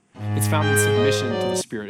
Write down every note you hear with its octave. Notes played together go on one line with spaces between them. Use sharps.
G#2
G#3 G#4 G5
C5 D#5
F#3 D5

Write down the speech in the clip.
It's found in submission to the Spirit.